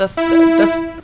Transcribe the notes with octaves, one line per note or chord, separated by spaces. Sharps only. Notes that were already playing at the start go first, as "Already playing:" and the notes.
E4